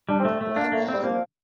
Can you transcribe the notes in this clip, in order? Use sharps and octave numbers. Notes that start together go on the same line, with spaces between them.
G3 D4
C4
A3
A3
A#3 D4
A3 A#3
G3 C4
F3 A#3